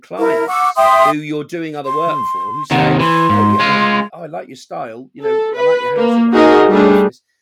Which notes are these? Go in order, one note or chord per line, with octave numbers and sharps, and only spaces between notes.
E4 A#4
F#5 C#6 D6 E6
E5 G5 C6 D#6
C6
D#2 C3 D#3 F#5
E3 C6
G#2
G#3 F4
A4
B4
A#3
D#4 F#4 G#4 A#4 D#5
G3 A3 D4 G#4